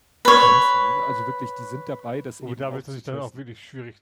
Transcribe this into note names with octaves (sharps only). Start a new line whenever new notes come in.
B4 C#5